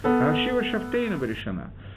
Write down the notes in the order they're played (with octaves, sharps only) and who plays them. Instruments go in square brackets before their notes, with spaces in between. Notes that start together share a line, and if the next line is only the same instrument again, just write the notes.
[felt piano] B3 A4